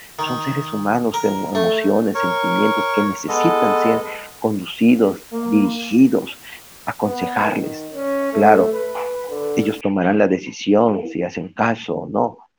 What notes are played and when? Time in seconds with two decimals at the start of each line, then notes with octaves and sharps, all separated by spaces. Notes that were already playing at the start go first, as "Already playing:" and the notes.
0.19 D#3
1.14 A#4
1.55 A3
2.15 A#4 C#5 C#6
3.28 G#3 B3 A4 D#5
5.32 A#3
7.02 B3
7.45 D#3
7.93 C#4
8.33 A3
8.73 B4
9.29 D3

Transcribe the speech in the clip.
son seres humanos con emociones, sentimientos que necesitan ser conducidos, dirigidos, aconsejarles. Claro, ellos tomarán la decisión si hacen caso o no,